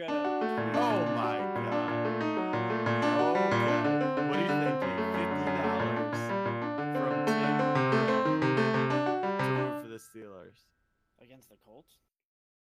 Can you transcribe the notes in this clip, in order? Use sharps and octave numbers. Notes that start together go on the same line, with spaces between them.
D4
F#4
A3
A#2
D4
A#2
D4
F#4
G3
A#2
D4
A#2
A3
D#4
F#3
A#2
A3
A#2
D4
F#4
G3
A#2
D4
D3
C4
D3
G3
D3
C4
F#2
A3
F#2
D3
F#2
A3
A#2
D4
A#2
G3
A#2
D4
D3
C4
D3
A3
D3
C4
C3
A3
C4
D#3
C3
A3
C3
D4
F#4
G3
C3
D4